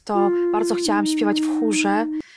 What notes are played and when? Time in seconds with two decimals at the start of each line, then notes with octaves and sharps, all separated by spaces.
0.14 F4
0.86 D#4